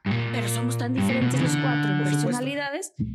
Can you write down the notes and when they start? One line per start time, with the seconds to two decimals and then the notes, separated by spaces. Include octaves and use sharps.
0.06 G2
0.11 A#2
0.98 G2
1.09 A#2
1.22 B2
1.34 C#3
1.39 E3
1.46 D3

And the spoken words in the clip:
pero somos tan diferentes los cuatro en personalidades